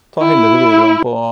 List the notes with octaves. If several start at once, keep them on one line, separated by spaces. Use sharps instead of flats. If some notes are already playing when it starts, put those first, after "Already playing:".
E4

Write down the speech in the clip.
Ta Hellerud videregående på